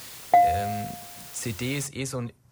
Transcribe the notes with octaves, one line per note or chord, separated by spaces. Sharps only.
F5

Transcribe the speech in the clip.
ähm, CD ist eh so ein